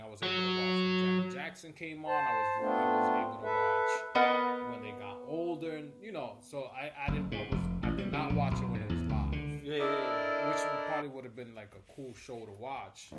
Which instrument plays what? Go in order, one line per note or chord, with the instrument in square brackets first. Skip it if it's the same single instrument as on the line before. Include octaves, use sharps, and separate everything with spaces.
[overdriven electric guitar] F#3
[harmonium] C5 A5
A3 B3 C4 D4 F4
A4 B4 E5
[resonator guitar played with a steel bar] B3 A#4 B4 D#5 F#5
[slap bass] F#1
G#2
F1
A1
G3
C#3
A#1
B1
G#2
E2
C#2
D3
[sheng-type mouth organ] D4 E4 A4 A#4 D5 D#5